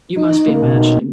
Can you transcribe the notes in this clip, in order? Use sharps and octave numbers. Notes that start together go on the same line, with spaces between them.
D#4
D#4
A#3
B2
D#4